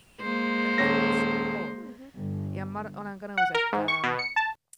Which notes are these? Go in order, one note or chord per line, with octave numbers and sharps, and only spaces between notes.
G#3 A#3 C5
D#1 C#4 A#6
G1
F#5
A#4
G#2
C#6
B2
C#7
A5